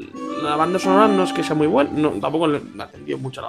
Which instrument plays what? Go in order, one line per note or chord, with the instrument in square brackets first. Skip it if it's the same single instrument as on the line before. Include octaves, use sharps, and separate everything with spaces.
[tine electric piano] C4 D#4 [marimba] B4 [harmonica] C#5
[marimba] E4 [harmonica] D5
[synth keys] C#4 [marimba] E4 A#5 A#6 [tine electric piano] G5
[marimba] F#2 D#3 F#6
F4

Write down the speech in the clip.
la banda sonora no es que sea muy buena, no, tampoco le atendió mucho la